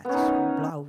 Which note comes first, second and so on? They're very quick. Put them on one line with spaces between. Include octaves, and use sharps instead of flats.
B3 C#4 D#4